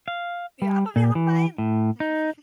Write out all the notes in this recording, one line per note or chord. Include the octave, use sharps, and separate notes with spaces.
F5
G3
A#2
E3
A2
D#4